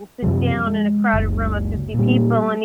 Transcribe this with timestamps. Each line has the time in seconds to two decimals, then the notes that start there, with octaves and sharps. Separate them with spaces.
0.22 F#2 C3 F3 G3
0.67 G#3
1.14 F#1 C#2
1.94 A#2 G3